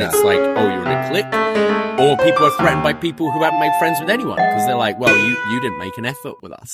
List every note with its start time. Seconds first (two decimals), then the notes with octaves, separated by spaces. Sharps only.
0.13 G#4
0.33 C#4
0.56 B3
0.86 C3
1.32 A3
1.55 G#3
1.69 A3
1.98 F#5
2.19 C5
2.36 D6
2.59 D#2
3.24 A#1 F5 A5
3.99 B1 B3 G4
4.37 G#3 D#5 F#5
5.07 B4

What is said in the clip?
Yeah. it's like, oh, you're in a clique. Or people are threatened by people who haven't made friends with anyone because they're like, well, you, you didn't make an effort with us.